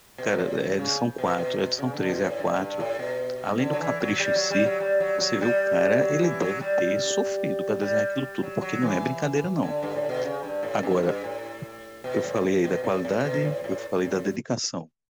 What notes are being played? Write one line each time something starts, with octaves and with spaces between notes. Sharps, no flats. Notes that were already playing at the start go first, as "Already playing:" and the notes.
B2
A2
F#2
C#3
B2
B2
B2
C#3
D3
B2
A2
G2
G2
A2
B2
D3
F#3
E3
F#3
G3
F#3
G3
F#3
G3
F#3
F#3
G3
F#3
E3
F#3
G3
G3
F#3
F#3
E3
D3
G2
A2
B2
C#3
G2
A2
G2
G2
A2
B2
A2
B2
A2
A2
B2
A2
A2
A2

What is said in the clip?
cara, é edição 4, edição 3 é a 4. Além do capricho em si, você vê o cara, ele deve ter sofrido para desenhar aquilo tudo, porque não é brincadeira, não. Agora, eu falei aí da qualidade, eu falei da dedicação.